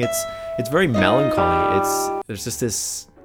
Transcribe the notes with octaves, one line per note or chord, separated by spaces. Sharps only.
E5
D#4 F4 D#5
G3